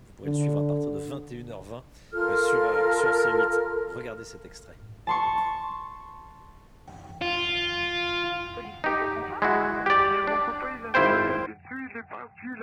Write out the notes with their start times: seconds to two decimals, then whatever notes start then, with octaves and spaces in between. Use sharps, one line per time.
0.25 D3
2.12 F4 A4 A#4 F6
5.07 A5 C6 C#6
7.22 F4
8.84 D#4 G4
9.42 G#3 E4 F#4
9.86 G4 D5
10.27 D4
10.94 G#1 E4 F4 C5 G5